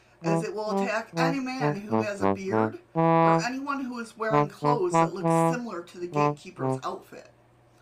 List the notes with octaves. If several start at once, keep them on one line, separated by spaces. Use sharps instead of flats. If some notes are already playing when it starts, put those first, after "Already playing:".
E3
G3
E3
D3
A2
G2
A2
E3
D3
D3
E3
E3
D3
C3